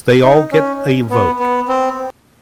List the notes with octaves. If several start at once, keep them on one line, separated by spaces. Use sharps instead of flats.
D#4
C#4
B3
B3
C4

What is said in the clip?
They all get a vote,